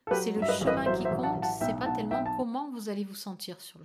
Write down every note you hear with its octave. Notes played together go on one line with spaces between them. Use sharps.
A4
F#3 G4 B4
G2
E5
B4 D#5
A1
B4 D#5
F#3 C5 E5
C5 E5
A1
F#5 A5
A1
F#5 A5
B1 E5 G5
B1 F#5 A5
B1 E5 G5
A5